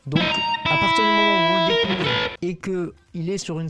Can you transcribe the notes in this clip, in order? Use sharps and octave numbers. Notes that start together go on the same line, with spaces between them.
E4 D#5
A#5
E4
A#4
F3 F#3
A4 B4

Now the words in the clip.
Donc, à partir du moment où on le découvre et que il est sur une